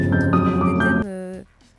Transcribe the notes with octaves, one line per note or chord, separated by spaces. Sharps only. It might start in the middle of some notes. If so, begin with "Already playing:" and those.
Already playing: G1 E2 C#3 F3 A6
F2 G6
F#2 D#6
F#3
D6
A3
G6